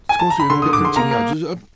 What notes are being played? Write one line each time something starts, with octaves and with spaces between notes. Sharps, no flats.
G#5
A5
A#5
B5
D3 C6
D3 D#6
D6
D3 C6
A#3 A#5
A#3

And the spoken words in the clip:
公司员工都很惊讶，就是呃。